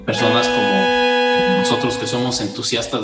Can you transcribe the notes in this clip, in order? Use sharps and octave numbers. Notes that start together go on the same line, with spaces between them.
B3 G#5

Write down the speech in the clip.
personas como nosotros que somos entusiastas